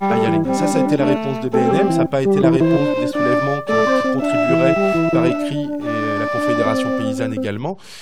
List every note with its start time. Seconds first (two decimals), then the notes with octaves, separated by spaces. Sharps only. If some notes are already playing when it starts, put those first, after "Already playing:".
Already playing: G3
0.10 A3 A4
0.27 E3 E4
0.45 G3 C4
0.59 D4
0.73 C4
0.87 D4
1.00 A3 D4
1.53 A3 C4 A4
1.66 A4
1.71 G3 G4
1.89 E3 E4
2.25 G3 G4
2.43 E3 E4
2.60 E3 E4 C5
2.80 D4
2.97 D4
3.15 D4 D5
3.68 A3 A4 D5
3.87 C4 C5
4.04 C4
4.22 D4 E5
4.49 E3 E4
4.76 G3 G4
4.94 E3 E4
5.13 E3 E4
5.30 D4
5.84 D5
6.38 D4
6.65 C4
7.37 C4